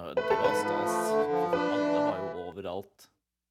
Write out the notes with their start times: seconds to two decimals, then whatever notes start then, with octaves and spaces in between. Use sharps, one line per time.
0.17 A3 B4
0.30 A4
0.39 G#2 B4
0.62 F3
0.85 A3
1.08 D3
1.31 F3
1.53 D4 B4
1.76 E3